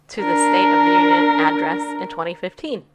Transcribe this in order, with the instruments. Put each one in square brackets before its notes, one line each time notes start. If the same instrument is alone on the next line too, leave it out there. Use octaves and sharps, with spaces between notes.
[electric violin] D4 A#4